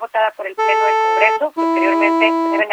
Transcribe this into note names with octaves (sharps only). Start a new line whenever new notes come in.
A4
E4